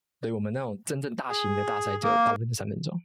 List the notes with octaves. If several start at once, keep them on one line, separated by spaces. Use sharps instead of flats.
G#4
A#3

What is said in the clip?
对，我们那种真正大型的大赛就大部分是三分钟。